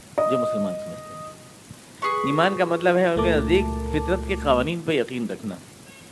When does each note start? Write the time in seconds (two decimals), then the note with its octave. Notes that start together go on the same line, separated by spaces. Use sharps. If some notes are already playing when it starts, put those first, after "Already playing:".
0.18 D#5
2.02 G#4 B4 C#6
3.16 C#2 A#2 A3 A#4 A5 D6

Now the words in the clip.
جو مسلمان سمجھتے ہیں۔ ایمان کا مطلب ہے ان کے نزدیک فطرت کے قوانین پہ یقین رکھنا۔